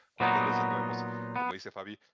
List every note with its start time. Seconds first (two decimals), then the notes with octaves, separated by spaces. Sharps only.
0.20 A#2 F#3 B3 D#4
1.36 B3